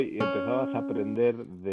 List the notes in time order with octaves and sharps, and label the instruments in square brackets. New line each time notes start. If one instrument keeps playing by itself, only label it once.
[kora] C#4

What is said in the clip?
Y empezabas a aprender de...